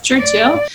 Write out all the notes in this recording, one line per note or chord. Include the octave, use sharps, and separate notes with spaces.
D5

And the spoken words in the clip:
Churchill.